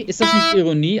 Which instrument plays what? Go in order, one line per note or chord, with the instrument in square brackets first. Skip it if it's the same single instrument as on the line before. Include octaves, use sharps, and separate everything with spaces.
[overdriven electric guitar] E4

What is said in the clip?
Ist das nicht Ironie?